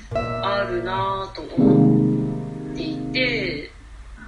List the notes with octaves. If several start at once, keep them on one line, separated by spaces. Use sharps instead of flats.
A#2 E5
C3 D#3 G3 G#3 A#3